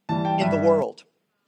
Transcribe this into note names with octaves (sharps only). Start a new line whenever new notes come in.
E3 G3 A5
G5
G2 E5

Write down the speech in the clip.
in the world.